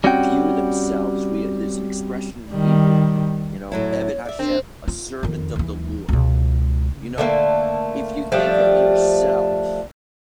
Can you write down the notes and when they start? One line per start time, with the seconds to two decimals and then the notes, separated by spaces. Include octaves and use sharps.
0.04 G3 C4 C#4 F#4 F#5 G5
2.51 D#3 G3
3.72 A2 F#3 E4 C#5
4.25 D5 E5
4.39 C4 D4 A#4
4.88 F4
5.23 F2 D#3
5.56 D#2 E3
6.09 C#2 B2
7.18 D3 A3 A#3
8.32 F3 G3 A3 D4